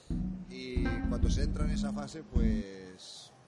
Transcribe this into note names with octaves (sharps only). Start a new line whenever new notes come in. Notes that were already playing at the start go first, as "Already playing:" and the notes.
F#3
C#4
C4
A3
G#3
F#3
G#3
A3